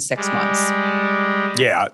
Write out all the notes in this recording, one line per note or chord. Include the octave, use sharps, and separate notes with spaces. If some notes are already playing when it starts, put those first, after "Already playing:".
G3 G#3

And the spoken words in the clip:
six months. Yeah,